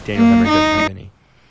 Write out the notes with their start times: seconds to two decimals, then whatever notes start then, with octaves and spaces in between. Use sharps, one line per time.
0.16 A#3
0.49 D#4